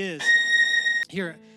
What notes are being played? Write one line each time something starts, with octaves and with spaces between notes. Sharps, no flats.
A#6